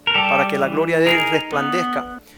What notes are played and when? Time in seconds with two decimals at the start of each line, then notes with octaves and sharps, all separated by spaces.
0.07 A#4
0.14 G3 G4 A4
0.61 E3
1.06 D#4 G#4 A#4
1.53 B3